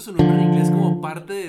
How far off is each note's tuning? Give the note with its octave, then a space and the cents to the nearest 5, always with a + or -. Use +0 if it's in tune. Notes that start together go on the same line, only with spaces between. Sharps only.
D3 +0 F3 +0